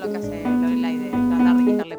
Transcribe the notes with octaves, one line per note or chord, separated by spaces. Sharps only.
G#3
B3
B3
B3
G#3